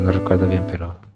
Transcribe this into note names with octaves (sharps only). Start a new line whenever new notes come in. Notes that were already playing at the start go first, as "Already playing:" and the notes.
Already playing: B3
G#2 D4
C4
D4
G#2 E4